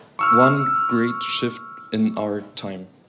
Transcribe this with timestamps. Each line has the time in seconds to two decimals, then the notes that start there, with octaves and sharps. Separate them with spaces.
0.19 C#6 E6 F6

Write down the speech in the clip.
one great shift in our time,